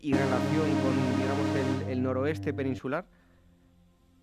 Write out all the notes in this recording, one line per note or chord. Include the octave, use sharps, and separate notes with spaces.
G2 C#3 D#4